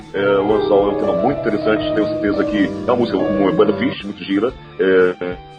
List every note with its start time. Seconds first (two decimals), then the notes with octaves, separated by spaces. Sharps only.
0.17 C3 A#4
0.28 A#4
0.39 C3 G#4
0.50 G4
0.61 D#3 G4
0.75 G#4
0.82 D#3
0.89 C#5
1.04 E3 D5
1.18 E5
1.26 C#3
1.32 E5
1.47 D#3 D#5
1.62 E5
1.69 D#3
1.76 D#5
1.90 A2 D#5
2.11 E3
2.33 D#3 D5
2.54 G2
2.77 A2
2.98 E3
3.19 D#3 C#5
3.41 D#3
3.62 G2